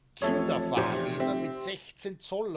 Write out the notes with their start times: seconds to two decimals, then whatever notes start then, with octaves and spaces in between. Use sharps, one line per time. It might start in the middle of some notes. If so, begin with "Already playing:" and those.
0.22 A1 F2 A2 G#4 A4 C#5
0.76 F1 E2 A#2 F3 G4 C5 C#5 G5
1.20 C4 E5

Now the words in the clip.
Kinderfahrräder mit 16 Zoll.